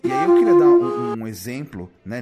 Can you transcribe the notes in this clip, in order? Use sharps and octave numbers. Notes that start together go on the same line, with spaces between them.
F4
G4
F4
F4
F4
G#4